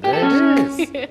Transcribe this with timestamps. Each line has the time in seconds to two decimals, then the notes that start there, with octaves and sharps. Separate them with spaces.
0.04 G4
0.13 A4
0.22 C#4